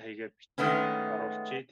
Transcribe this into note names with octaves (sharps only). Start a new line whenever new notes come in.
D#3 G#3 A3 B3 C#4